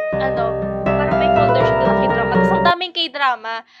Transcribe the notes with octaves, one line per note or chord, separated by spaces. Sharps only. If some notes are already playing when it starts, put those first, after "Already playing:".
Already playing: D#5
C2
C2
G3
C2 E5
C2 F5
A#2 E5
B4
C2 A#4
G3 A#4
C2 A#4
F#3 A#4